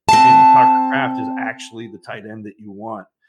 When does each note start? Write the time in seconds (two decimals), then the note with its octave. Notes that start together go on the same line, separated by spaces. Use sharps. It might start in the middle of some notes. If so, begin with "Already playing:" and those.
0.09 C4 A5